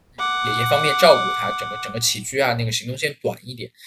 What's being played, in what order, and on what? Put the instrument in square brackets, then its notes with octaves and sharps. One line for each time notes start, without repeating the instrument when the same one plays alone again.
[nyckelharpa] F#5 D6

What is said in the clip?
也也方便照顾他，整个整个起居啊，那个行动线短一点。